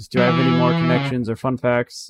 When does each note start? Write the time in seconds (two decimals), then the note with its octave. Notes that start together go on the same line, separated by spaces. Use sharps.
0.17 F#3
0.27 E3
0.95 C#3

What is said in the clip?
Do I have any more connections or fun facts?